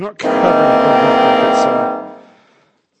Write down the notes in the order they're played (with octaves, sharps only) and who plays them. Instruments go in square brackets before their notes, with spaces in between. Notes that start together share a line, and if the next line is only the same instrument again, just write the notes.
[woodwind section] G#2 D#3 E3 G3 A#3 C4